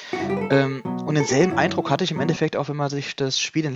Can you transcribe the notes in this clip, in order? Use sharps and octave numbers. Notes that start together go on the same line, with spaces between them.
F#4
F#2 C#3 G3 E4
G4
B4
A4
A4
B2 F#3
A4
G4
F#4
F#2 D3 F#3 E4
B2 F#3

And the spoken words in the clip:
Ähm, und denselben Eindruck hatte ich im Endeffekt auch, wenn man sich das Spiel in